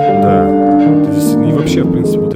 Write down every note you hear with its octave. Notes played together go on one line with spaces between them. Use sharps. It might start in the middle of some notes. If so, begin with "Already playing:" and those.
Already playing: D3 F5
G3
D3
D4
D4
D#3
D4
A#3
D#3
F2
F2
G#3